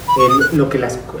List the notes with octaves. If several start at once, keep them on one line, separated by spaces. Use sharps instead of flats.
B5
C#6
D#6
F#6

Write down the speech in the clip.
eh, lo que las,